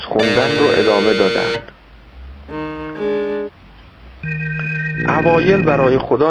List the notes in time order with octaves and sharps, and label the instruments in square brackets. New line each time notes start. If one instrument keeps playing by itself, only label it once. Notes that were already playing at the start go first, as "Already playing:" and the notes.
[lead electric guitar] A#4 D5
[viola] D#3
G#3 D4
[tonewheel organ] D#3
[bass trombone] A#1